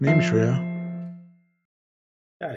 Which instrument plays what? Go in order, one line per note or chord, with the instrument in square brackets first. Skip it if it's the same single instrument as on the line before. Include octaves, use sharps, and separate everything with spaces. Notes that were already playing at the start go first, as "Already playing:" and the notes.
[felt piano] F3 E5 C7